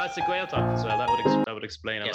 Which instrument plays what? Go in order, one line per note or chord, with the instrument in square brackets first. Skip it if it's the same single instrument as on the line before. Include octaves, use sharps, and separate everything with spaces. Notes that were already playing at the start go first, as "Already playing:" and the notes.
Already playing: [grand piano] G5
G#5
[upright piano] A#1 A#2 F3
[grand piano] G#5
A#5
[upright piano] D#3 G#3 C4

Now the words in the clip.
That's a Gaeltacht as well. That would ex- that would explain a lot.